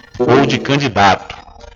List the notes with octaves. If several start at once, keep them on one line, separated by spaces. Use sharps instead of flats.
B2
D#3
A2